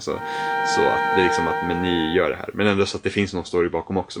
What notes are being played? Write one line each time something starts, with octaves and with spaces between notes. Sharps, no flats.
A#4 G5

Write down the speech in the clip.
Så, så att det är liksom att, men ni gör det här. Men ändå så att det finns någon story bakom också.